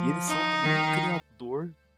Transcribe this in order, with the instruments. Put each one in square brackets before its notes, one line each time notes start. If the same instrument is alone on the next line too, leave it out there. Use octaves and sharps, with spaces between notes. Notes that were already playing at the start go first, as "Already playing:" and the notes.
Already playing: [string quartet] F3
[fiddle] D#4
[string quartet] D#3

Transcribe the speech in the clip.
E eles são do mesmo criador